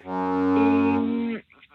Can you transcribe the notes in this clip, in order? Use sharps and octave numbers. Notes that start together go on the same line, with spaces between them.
F#2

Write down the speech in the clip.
Et,